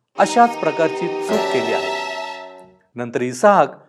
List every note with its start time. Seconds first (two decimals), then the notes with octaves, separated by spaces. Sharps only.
0.18 D#3 B3 D#4 G4
1.29 F#2 D5 E5 A5 A#5